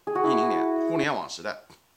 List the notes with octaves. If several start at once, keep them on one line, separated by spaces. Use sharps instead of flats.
G#4
F#4
E4